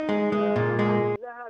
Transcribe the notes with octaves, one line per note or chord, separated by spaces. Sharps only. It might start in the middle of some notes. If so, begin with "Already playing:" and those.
Already playing: D#4
G#3
G#3
A#2
G#3